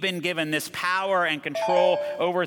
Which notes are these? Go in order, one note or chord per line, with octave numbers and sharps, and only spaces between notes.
E5
A5
G#5
D5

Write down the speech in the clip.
been given this power and control over